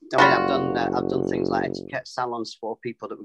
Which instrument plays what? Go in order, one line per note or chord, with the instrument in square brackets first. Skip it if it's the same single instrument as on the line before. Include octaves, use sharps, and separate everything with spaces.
[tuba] F#1 [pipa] G3 F4 F#4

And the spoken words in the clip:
i mean i've done uh, i've done things like etiquette salons for people that were